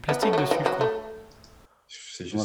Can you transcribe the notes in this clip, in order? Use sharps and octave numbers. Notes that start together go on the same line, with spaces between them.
B3 E4
A3 C#4
A3
F#3
E3
F#3
A3